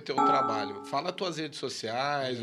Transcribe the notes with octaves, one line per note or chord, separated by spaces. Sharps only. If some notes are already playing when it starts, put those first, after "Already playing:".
C#4 G#4 G#5 A5 D6 E6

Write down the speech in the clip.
teu trabalho. Fala as tuas redes sociais,